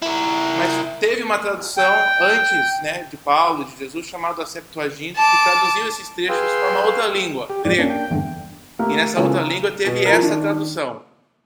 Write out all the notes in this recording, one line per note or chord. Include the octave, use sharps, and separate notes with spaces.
E4 A#4
G5
A5 D6
G#4 B4 F5 G5 C6 E6
G4
F2 G#2 D5
A#3 C#4 D4
G5
E2 G2 D3
A3 A#3 G4 A#4
A#2 C#3 E3 G#3 B3 A4
A#5
B2 B6
F3 E4 A#4
D#3 D4